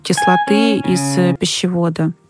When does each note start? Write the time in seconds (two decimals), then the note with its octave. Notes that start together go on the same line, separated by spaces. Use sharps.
0.17 G#5
0.47 C#4
0.84 C#3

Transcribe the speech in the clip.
кислоты из пищевода